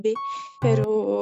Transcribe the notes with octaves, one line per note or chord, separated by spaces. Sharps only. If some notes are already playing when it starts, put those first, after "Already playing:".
C#6
C3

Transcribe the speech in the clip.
bé, però